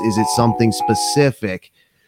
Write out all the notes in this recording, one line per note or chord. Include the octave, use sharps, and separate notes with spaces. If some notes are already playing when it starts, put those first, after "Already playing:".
Already playing: F#4 A4 C#5 G#5 B5
F#5 A5
G#5
D#4 F#4 B4 F#5
G#5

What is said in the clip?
Is it something specific?